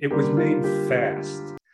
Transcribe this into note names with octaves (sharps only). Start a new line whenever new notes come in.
D3 G3 A#3 G4
F4
G4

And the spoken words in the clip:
It was made fast.